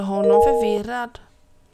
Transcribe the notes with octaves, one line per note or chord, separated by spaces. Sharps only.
D#5
A#4
G#5